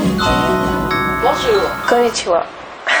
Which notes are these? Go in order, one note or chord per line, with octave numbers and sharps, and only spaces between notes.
A5 C6 D#6 E6 F#6
D6 E6 G#6 A#6 C#7
F6
B5 D#6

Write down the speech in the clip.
こんにちは